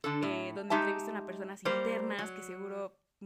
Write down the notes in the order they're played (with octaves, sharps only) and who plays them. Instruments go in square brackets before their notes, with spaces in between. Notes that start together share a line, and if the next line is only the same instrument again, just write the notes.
[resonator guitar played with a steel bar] D3 D4 A4
A2
G#3 D#4 G4 E5 A5
G3 A#3 C5
F#3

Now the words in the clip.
eh, donde entrevistan a personas internas que seguro